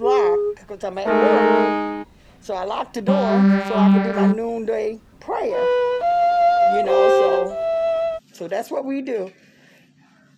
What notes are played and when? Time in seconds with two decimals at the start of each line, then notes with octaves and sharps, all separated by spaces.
0.03 G#4
1.06 G#3 A3 D#4 A#4
3.08 G3
5.53 B4
6.04 F5
6.87 G4 C5
7.53 E5